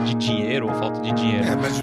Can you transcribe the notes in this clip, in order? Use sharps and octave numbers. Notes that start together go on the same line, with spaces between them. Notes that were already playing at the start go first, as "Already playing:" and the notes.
Already playing: A#2 A#3 D#4 G#4
A#2 A#3 D#4 G#4
A#2 A#3 D#4 G#4
A#2 A#3 D#4 G#4
C#2 C#3 G#3